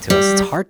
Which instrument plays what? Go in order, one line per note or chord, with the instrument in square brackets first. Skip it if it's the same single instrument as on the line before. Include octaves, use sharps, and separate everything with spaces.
[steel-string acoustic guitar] G3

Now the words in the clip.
to us. It's hard